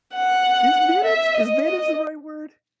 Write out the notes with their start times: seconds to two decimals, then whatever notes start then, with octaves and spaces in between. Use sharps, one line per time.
0.15 F#5
1.04 E5
1.35 D#5
1.64 D#5